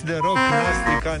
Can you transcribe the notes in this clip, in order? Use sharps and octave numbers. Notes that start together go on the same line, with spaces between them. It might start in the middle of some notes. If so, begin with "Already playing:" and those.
B5
C4
A#3 F5
F#3 G#6
A#2 A#6